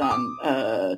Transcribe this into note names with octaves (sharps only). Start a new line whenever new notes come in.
D#6
D6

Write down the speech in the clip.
on uh,